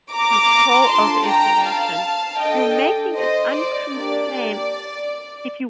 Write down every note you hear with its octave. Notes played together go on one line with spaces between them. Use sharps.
A#5 D6
D4 F4 A4 A5 C6
G5 A#5
F5 A5
D4 A4 D#5 G5
C5 D#5
D5
A#3 D4 G4 D5